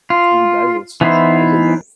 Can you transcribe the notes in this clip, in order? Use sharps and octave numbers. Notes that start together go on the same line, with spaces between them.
F4
E3 B3 D#4 E4 C5